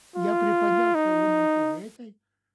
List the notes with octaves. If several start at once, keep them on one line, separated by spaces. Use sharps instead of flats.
F4
D#4